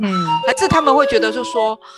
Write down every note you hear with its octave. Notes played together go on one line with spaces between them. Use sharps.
E6
A#5
C5
A5
D6
A#4
C#5
E4
B5
E5